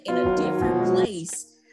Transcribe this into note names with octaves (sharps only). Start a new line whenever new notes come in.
B2 F4
F#3
D#3
F#3
B2 F3
G#3
F#3